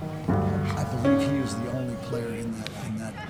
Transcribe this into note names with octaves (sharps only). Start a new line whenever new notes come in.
D#3
D2 G2 F#3
C#4
A#4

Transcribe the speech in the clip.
I believe he was the only player in that in that